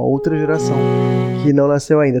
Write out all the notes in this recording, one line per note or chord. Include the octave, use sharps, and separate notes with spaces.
G#4
B2 F#3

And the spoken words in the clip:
outra geração que não nasceu ainda.